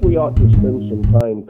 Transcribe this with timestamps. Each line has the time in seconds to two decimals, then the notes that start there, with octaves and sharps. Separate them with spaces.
0.03 B2
0.36 A2
0.53 G#2
1.03 A2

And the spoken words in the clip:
we ought to spend some time